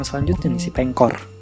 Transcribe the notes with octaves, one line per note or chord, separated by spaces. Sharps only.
A2
F2
F#3
D3
F3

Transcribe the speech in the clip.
selanjutnya nih si Pengkor